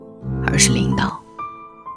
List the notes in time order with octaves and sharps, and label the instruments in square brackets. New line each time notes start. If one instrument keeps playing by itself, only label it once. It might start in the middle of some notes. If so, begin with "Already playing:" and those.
[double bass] C2